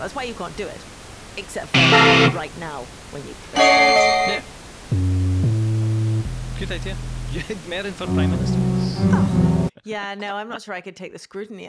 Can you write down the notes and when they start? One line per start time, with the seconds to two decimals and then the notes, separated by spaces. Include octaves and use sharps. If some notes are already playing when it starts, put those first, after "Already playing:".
1.75 C3 E3
1.92 A4 F5 A#5
3.56 A3 C#4 C#5 D#5 F#5 D6 C7
3.96 D#5
4.92 F#2
5.43 A2
6.25 E1
8.04 F#2 F#3
8.39 C2 F#3
8.94 A1 G2 F#3 G3
9.30 A1 E2 C3 F#3